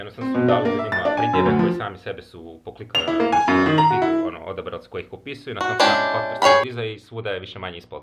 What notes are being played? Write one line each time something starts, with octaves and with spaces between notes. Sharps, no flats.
C4
B2
D4
A#3
E5
A6
D4
G#5
F#2
D2
F3
F7
E4
A#3
G#5
F#2
D#3
A#5
F#4
E4
F#4
G#3 C#4 D4 E4 G4
G#4 C#5 F5 G5 B5